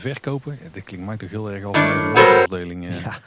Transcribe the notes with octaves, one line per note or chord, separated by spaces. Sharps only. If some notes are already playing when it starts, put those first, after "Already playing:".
A2 D#3 D4
F#3 G3 B3 A4 A#4 C5